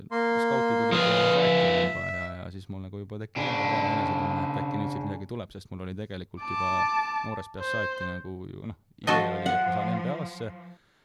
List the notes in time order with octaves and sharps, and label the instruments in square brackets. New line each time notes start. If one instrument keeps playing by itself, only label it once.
[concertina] A#3 C6
[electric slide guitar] F3 F4 B4 [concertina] C6 D#6 F6
[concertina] E5
[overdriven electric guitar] C#3 D4
[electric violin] A5 D6
C5
[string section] F3 [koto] F#4 A4 D#5
[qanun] F#5